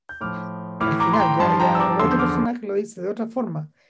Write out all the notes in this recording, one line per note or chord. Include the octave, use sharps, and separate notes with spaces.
G6
A2 F3 D6 F6
A2 E3 D6 F6
A#5 D6
C6
G5 A#5
G2 F3 A5 C6
G5 A#5
E6
A#5 D6
E2 D3 F3 C6 E6
G6
D6 F6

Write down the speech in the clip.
Al final, ya, ya otro personaje lo dice de otra forma.